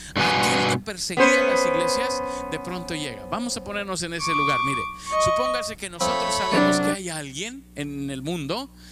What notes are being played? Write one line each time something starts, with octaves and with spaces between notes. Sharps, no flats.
G2 B2 B3 G#5
B3 C#4 C5
C#6 D6
D#5 C#6
F3 A3 C4 C#5 B5
F#2 C3 F#3 D4